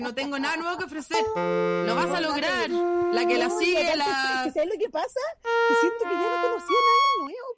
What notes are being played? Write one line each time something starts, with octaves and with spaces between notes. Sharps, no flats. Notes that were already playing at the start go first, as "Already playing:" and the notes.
A4
F3
F4
A#4
F4
C#6